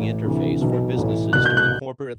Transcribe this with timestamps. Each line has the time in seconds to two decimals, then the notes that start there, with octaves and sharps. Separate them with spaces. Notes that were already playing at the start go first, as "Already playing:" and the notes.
Already playing: A1 A2 E3
0.24 D2 C3 E3
0.61 B1 B2
0.96 A1 A2 E3
1.33 C2 B2 F#6
1.45 G6
1.57 F#6